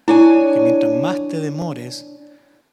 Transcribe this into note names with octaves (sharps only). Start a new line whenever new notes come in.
D4 E4 C#5 G#5